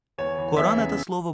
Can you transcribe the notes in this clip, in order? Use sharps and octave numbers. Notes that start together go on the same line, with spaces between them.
E2 C#5
E3
E2 E5
C#3